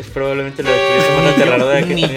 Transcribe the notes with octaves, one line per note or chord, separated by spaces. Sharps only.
G4 C#5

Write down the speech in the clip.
Es probablemente la experiencia más aterradora que ni tenía.